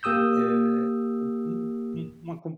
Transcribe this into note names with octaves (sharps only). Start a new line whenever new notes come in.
A#3 G4 D#6 E6 G6